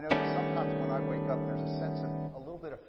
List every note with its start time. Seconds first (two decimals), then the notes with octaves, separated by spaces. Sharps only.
0.11 D#3 G3 A3 B3 C#4 D4